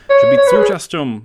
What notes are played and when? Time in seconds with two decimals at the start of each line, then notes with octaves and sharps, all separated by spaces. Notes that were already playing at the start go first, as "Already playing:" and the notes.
0.10 C#5
0.37 C#5
0.47 B4
0.57 G#4